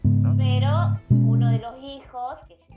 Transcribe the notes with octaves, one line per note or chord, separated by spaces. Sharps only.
G#2 C#3 G#3 B3
B2 G#3 C4 C#4